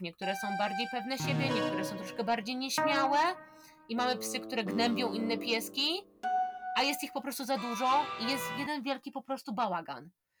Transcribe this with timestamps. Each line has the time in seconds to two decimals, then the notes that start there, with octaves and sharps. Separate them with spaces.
0.22 G5
1.20 B2 D#3
1.49 D#4 B4 C#5
2.78 D#4
3.96 A2
4.67 G2
5.18 A2
6.23 F#5
7.56 E4 D6
7.90 E3 G4
8.22 B4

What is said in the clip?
Niektóre są bardziej pewne siebie, niektóre są troszkę bardziej nieśmiałe, i mamy psy, które gnębią inne pieski, a jest ich po prostu za dużo i jest jeden wielki po prostu bałagan.